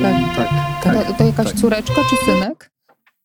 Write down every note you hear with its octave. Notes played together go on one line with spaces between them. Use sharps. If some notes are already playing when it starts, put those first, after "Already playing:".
Already playing: F4
E3 B3
D3
G#3 B3
D3
G#3 B3
B2 C5
B3 D4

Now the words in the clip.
Tak, tak. tak to, to jakaś tak. córeczka czy synek?